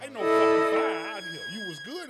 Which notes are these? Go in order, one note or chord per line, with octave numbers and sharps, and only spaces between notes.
E4 A4 D5 D#5
G#6